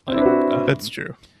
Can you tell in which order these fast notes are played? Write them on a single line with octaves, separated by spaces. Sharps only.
C4 E4 D4 B4 F#4